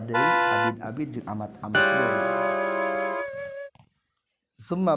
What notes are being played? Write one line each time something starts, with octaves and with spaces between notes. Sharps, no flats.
F4 B4 A5 B5
G3 E4 F4 G#4 C#5 F#6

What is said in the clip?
deui abid-abid jeung amat-amat deui. Summa